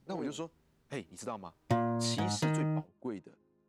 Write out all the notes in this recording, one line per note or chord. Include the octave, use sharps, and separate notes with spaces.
A#2
G#2
D#3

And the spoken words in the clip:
那我就说，嘿、嗯，你知道吗？其实最宝贵的